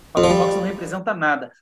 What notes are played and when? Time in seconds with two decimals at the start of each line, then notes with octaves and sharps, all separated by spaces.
0.17 F2
0.24 F3
0.30 G3